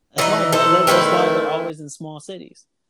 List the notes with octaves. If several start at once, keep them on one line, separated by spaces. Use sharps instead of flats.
E3 B3 D#4 B4 D#5
A4 C5
D#3 A3 C4 E4 G4 B4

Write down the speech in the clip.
That's why, bro. That, that's why they're always in small cities